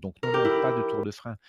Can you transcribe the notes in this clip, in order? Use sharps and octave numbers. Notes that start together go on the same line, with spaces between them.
A#4
G4
E4